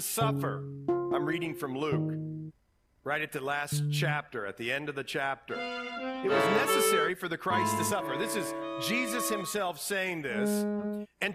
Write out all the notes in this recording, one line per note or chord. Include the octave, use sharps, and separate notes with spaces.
C#3
F4
F4
D#3
D3
B3 F5
C4
G#2 C#3 E4 A4 C#5
G3 A4
G#2 A3 E4 F4 B5
D3 E4 C#5
D#5
C#6
G#3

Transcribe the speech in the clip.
suffer. I'm reading from Luke, right at the last chapter, at the end of the chapter. It was necessary for the Christ to suffer. This is Jesus himself saying this, and